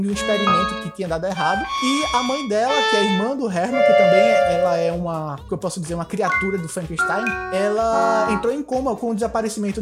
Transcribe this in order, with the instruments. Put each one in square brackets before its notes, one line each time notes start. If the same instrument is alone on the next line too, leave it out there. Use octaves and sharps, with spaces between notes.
[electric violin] A3 C#5
[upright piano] D#6
[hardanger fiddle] G5
C#6 D6
A4
[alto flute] C#5 [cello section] D5 F5
[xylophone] C#6 F#6 C7
[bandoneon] F#4 [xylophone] F6
[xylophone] G6 D#7
[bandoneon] F#3 C#4